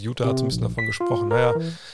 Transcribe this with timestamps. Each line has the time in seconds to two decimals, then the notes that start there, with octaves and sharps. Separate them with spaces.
0.24 C3
0.52 A#1
0.79 B6
1.00 F4
1.31 A#4
1.55 E3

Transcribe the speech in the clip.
Utah hat so ein bisschen davon gesprochen, naja,